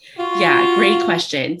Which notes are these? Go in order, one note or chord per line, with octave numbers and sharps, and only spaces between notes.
F4 F#4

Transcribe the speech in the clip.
Yeah, great question.